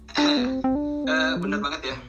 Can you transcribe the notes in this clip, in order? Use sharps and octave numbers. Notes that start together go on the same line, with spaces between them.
D4
B3
C4
C4
D4
C4
F3
G3
G#3